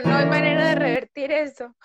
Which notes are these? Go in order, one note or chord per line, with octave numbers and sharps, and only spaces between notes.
E3 A#3 C#4 F#4 A#4 D5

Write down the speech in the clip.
¿No hay manera de revertir eso?